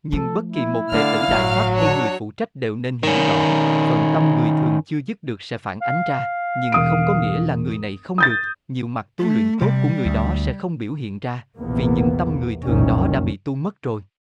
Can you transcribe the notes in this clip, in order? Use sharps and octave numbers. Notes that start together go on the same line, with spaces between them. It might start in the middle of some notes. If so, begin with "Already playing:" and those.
F3 A3 A4
E4
D3 A3 F5 F6
G1 A2 F#3
D4 F#4 C#5
D#3 C#4
F5
E1 D#6 D7
D#6 G6 A6
A3
C3 G3
D2
A#1 E2 C3 A#3 B3
F#1 C2 F2 A#2 D#3 C#4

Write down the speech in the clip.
Nhưng bất kỳ một đệ tử Đại Pháp hay người phụ trách đều nên hiểu rõ, phần tâm người thường chưa dứt được sẽ phản ánh ra, nhưng không có nghĩa là người này không được, nhiều mặt tu luyện tốt của người đó sẽ không biểu hiện ra, vì những tâm người thường đó đã bị tu mất rồi.